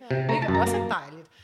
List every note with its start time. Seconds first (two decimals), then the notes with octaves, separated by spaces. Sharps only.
0.11 C3
0.29 A3 A#5
0.42 A5
0.48 F#2
0.55 A#5
0.67 A#3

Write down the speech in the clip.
Ja. Hvilket også er dejligt.